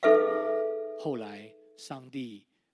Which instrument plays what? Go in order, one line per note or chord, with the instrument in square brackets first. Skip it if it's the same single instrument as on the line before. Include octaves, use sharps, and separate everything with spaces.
[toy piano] D#4 G#4 A4 B4 E5 F5